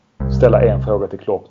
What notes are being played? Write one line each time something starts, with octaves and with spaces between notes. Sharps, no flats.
C2